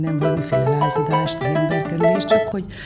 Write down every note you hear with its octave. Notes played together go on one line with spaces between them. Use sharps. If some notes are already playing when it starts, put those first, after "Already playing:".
D4
G4 B4 E5
D4
G4 B4 E5
A4
C5 F#5 B5
A4
C5 F#5 B5
E4
G4 D5
E4
G4 D5
D4
A4 E5
D4
A4 E5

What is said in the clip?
nem valamiféle lázadást, meg emberkerülést, csak hogy